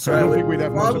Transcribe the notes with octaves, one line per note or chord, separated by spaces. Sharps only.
C2 A#2 G3 C4 F4 G#4
C3 F3 G#3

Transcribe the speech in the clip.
so I don't would think we'd have probably- much